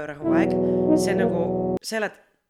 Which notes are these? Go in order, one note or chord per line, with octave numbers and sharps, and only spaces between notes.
E2 B2 F#3 E4
D#4
A#3